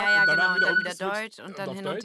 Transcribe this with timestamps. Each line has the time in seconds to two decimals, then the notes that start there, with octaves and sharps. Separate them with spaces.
0.05 F#6